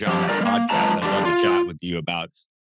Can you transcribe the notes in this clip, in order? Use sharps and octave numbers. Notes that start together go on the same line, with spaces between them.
F3 G4
D3 G3 A#4 D5
G3 A#3
F#2 F3 G#3 B4 A5 A#5
D3 D4 G4 D5
F4